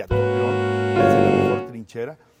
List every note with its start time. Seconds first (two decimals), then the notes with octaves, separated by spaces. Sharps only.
0.11 G#2 A#3 C#4 F#4 B4
0.96 G1 F4 C#5